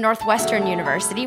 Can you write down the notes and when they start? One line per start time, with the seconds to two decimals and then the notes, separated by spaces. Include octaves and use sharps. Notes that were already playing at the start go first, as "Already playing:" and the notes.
0.21 A5
0.29 F#5
0.37 E1 D2 D3 F#3 E5
0.62 A5
0.85 B5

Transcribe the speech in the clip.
Northwestern University,